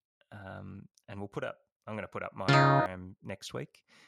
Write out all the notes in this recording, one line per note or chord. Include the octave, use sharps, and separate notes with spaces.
C#3 D#4 F4